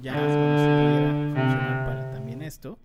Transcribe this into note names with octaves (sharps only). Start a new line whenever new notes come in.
D3
C3